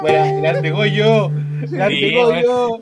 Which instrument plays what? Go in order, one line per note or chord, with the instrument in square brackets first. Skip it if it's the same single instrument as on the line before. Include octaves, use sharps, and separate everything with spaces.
[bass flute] D3 [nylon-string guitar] G4